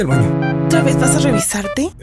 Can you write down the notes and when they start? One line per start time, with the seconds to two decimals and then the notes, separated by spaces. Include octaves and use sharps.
0.11 C#3 E3 F5
0.42 G5
0.72 F5
1.03 F5
1.33 E5
1.64 D5